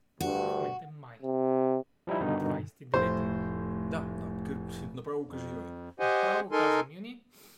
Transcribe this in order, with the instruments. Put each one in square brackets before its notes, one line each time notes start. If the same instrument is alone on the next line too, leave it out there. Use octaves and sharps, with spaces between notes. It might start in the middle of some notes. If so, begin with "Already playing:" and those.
[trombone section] D2 G2 [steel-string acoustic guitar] F#4
[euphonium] C3
[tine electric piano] F3 G3 D#4 E4
G2 B2 D3 D#3 D#4
[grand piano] F1 A2 [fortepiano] C5
[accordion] F2
G4 C5 D#5 F#5 G#5
D#4 A4 A#4 G#5 C6